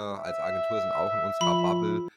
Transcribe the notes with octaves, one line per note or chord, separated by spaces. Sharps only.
E5
F3 B5